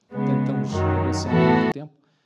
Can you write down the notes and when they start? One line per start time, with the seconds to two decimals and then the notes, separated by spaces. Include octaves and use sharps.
0.13 C#3 G#3 B3
0.70 F#2 D#3 F#3
1.28 A2 E3 B3 F#4 A4